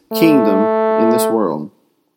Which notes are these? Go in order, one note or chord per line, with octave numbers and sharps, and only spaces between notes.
A3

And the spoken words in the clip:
kingdom in this world.